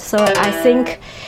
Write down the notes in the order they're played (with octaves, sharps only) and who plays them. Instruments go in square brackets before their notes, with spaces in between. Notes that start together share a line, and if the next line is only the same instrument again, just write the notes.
[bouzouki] A#3
G3
F3
E3